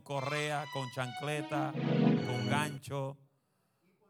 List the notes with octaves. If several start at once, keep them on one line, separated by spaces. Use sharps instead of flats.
C6 D6 E6
B5
F#5
D#4
C#3 E3 G#3 A#3 B3
G#2 B2 F#6 C#7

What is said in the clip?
correa, con chancleta, con gancho.